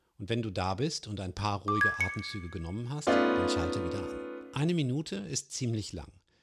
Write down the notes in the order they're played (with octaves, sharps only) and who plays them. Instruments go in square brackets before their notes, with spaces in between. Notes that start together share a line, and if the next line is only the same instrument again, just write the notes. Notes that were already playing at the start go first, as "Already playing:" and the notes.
[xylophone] D6
G#6
C#7
[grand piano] A3 B3 C#4 D#4 F4 D5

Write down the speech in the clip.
Und wenn du da bist und ein paar ruhige Atemzüge genommen hast, dann schalte wieder an. Eine Minute ist ziemlich lang.